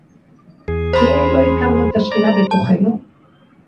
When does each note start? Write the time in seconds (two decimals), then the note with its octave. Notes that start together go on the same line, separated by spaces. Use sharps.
0.68 E2 G#4
0.93 C5 B5 C6
2.12 D5 A#5
2.51 A5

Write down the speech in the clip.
כי לא הקמנו את השכינה בתוכנו,